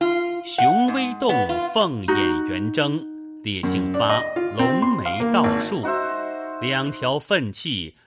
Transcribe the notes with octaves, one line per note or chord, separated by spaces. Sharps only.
F4
F#5
G#2
B3
F4
D#4 F#4
F#2
D4
D#5
F4
C4
C6
F5
A#3
G#1
D#4 F#4 C5 E5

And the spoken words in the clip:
雄威动，凤眼圆睁，烈性发，龙眉倒竖，两条愤气。